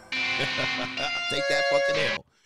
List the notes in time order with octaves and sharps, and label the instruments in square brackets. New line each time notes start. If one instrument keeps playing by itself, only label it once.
[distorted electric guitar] C4 F#4
F5
[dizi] C#5
[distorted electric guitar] G3 G#3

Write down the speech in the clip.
Take that fucking L.